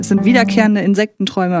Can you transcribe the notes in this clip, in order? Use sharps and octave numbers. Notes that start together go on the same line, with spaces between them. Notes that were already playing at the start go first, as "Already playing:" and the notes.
Already playing: A1 A2
G3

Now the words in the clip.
Es sind wiederkehrende Insektenträume.